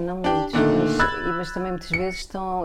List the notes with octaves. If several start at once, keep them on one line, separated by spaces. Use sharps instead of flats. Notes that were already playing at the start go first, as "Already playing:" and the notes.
D4 G4
A#2 D3 D#3 A3
B5 E6 F#6 G#6 A6
C#7